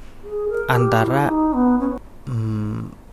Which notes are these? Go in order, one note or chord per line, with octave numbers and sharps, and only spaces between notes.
G#4
A#4
G4
E4
D#4
B3
C#4